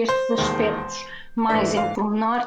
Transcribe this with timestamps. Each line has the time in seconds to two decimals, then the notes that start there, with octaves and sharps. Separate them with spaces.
0.09 C5
0.37 E1 D#2 D#3 G#3
1.49 G#2 E3 A3 D4 E5
1.77 F5